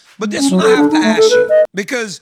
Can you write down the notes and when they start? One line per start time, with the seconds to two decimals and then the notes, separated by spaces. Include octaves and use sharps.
0.22 G#3
0.38 C#4
0.50 F#3
0.62 A4
0.77 D4
0.91 D#4
1.03 A3
1.17 A4
1.30 B4
1.49 D#5